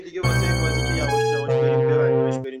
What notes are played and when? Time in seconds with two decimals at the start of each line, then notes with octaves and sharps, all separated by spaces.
0.23 C2 B2 C#6 G6 C#7
1.08 A4 G#5
1.48 C3 A#4